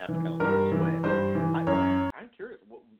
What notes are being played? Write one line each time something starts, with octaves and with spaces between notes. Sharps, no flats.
E3
G2 A#4
E3
G2 C5
E3
F#2 C#5